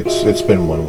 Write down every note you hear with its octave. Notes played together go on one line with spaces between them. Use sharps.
F4 F#4 G#4 D#5 E5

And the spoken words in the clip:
it's it's been one